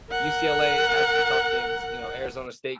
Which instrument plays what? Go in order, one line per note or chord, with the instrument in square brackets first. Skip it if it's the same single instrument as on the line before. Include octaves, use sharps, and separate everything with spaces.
[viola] A#4 F#5